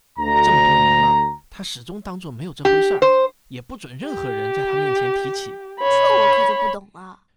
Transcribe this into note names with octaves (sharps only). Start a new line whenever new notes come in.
D2 A#5
G4
C5
G4
C#5 B5